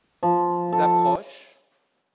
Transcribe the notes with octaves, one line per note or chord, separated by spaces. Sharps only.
F3
A4